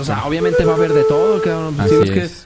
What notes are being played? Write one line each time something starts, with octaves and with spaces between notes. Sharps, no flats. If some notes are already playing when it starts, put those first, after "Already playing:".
A4
B4
A4
A4
A4
A4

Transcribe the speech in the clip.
o sea, obviamente va a haber de todo, cabrón. Pues Así tienes es.